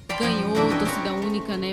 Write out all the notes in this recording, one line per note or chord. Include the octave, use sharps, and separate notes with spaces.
D5 F5 G5 A5 B5 C6
F#2 F3 G5
B2 E3 A#3 D4 E5
A4 B4 C#5 D#5 G5 G#5
C4 C#4 F4 G#4 A#4 B4
A3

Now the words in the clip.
Ganhou, torcida única, né?